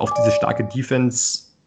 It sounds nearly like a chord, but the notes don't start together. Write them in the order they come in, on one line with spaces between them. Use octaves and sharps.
D6 G#5 D5